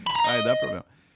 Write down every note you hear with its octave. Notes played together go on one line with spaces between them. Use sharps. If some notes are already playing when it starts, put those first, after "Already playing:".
B5
A#5
D#5